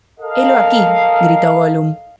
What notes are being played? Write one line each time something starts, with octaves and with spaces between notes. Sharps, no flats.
A4 A#4 D#5 F5